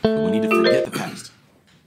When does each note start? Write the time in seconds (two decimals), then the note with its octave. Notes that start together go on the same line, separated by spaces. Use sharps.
0.05 A3
0.51 F4 G4
0.64 A#4 C5 D#5